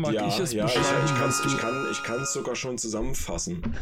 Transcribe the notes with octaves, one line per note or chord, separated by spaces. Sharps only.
C#3 F#3 C#4 D#6 F6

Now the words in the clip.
Mag ja, ich es ja, beschreiben? Ich, ich, kann's, ich kann es ich kann's sogar schon zusammenfassen.